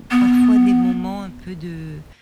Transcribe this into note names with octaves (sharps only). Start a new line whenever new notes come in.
B3